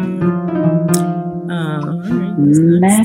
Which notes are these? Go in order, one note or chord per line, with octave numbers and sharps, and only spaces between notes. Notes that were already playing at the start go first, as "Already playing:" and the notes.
Already playing: F#3 E4 F#4
F3 F4
E4
D#4
E3 E4
F3 F4
F3 F4